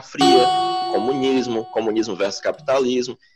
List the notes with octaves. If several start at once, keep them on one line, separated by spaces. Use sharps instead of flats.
F4 F#4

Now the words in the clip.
Fria, o comunismo, comunismo versus capitalismo,